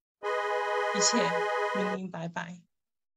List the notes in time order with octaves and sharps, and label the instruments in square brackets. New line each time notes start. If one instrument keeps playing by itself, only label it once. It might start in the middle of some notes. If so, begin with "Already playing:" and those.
[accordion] G#4 B4 D#5 G#5 B5 C6